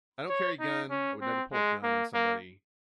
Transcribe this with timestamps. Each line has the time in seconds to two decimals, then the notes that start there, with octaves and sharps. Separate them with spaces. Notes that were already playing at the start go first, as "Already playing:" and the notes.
0.29 C#5
0.60 D#4
0.90 C#4
1.21 C4
1.53 G#3
1.83 A#3
2.14 A#3